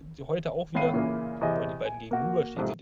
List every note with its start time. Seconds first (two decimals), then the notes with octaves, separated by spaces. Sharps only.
0.75 G1 A2 B3 F5 C7 D#7
0.94 A#2 C#3 E3 A#3
1.41 E2 C3 G#4 D#5 G#5
1.85 G#5
2.11 A#3 F#4
2.57 F2 G#2 C3